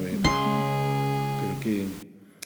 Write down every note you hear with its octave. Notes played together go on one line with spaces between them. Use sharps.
C#2 C#3 G#4 C6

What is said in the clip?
ver, creo que